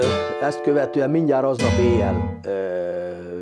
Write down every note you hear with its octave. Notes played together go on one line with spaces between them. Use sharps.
F4 A4 D5 F#5
E2 G2 A#3 B4 G#5